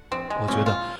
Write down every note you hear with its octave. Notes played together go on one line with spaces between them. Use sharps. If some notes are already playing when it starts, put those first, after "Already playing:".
A#1 C4
G#3
A#2 G#3 C4 C#4
F4